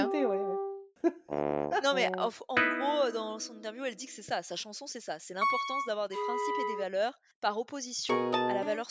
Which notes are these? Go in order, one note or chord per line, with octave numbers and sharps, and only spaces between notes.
G4
D2
F#3
B3 D#4 E4 B4
C#6
G#4 B5
B2 G#4 A#4 C#6
D#5 A5
D4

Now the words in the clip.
rajouter, ouais, ouais. Non mais en, en gros dans son interview elle dit que c'est ça, sa chanson c'est ça, c'est l'importance d'avoir des principes et des valeurs par opposition à la valeur